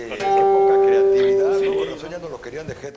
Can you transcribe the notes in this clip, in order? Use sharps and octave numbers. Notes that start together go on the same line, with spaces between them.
G3 G4